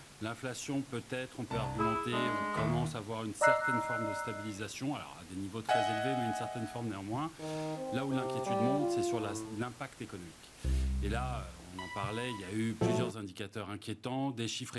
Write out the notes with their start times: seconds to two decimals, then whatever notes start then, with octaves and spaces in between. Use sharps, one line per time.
1.50 C2 A5
1.79 E4 G#4 B5 D#6
2.12 G#3 A3 D4
2.55 D#2 E5 C#6
3.41 D5 D#5 A#5 E6 F#6 C7
5.69 D#5 E5 F#5 G#5
7.39 D#3
7.76 C4
8.10 C3
8.46 G3
8.79 F4
9.17 A2
10.64 C2
11.79 B5
12.81 A#2 F3 F#3 A3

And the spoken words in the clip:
L'inflation, peut-être, on peut argumenter, on commence à voir une certaine forme de stabilisation, alors à des niveaux très élevés, mais une certaine forme néanmoins. Là où l'inquiétude monte, c'est sur l'impact économique. Et là, euh, on en parlait, il y a eu plusieurs indicateurs inquiétants, des chiffres